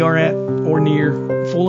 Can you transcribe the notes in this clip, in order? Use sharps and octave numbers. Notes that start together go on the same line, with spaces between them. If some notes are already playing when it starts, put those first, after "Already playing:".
Already playing: C3
G3 D5
C3
G3 G#4
C3 A#4
C3 C5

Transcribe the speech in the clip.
are at or near full